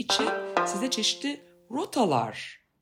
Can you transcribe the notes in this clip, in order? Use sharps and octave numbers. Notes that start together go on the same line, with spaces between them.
G3
A3
G3
F3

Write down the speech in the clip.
için size çeşitli rotalar